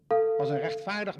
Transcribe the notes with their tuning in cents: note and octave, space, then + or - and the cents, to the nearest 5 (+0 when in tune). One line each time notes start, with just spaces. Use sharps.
A4 +15 F5 -15